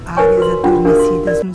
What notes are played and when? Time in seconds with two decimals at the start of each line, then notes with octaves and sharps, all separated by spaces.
0.17 D#4 A#4 B4 C#5 G#5 C#6
0.37 F#4 B4 C6
0.63 D4 F4 G4 F#5 G5 B5
0.85 D4 F#4 G4 A#4 F5
0.99 C6
1.27 A#4 D5